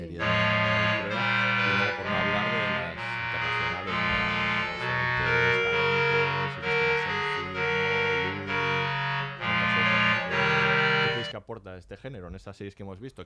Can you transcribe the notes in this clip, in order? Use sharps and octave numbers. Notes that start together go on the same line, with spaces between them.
A2 F3 G#3 C#5
C#5
A#2 G3 C5
B4
C3 F3 G#3
A#2 F#3
G#4
A#2 F3 G#3 A4
B2 F#3
A#4
C#3 F#3
D3 F#3 A#4
G#4
D3 F#3 A#4
C#3 F#3 A#4
A#2 F3 G#3
C#5
C3 D#3 G3 C#5
D5